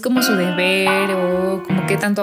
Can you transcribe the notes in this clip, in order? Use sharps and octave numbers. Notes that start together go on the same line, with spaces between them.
C4 D#4 F#4 F5
D4
G#5 B5 C#6 D6 F#6
F4 F#4
D#3 E3 A#3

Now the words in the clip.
como su deber o como qué tanto